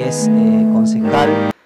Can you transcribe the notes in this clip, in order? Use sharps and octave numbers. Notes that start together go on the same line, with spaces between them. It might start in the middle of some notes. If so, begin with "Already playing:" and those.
Already playing: D#3 G#3 B3
A3
G#2 D#3 G3 A#3